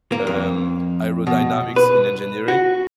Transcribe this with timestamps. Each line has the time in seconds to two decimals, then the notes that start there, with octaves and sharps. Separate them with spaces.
0.12 A#3
0.27 F2
1.27 B2
1.76 B4
2.48 F#4